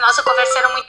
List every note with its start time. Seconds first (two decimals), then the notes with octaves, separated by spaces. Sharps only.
0.09 D6
0.27 C5
0.51 E6
0.65 D6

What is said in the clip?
nossa conversa era muito